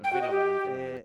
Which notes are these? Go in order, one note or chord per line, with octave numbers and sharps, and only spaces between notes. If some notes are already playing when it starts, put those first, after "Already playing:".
G5
F#4
D#5
G4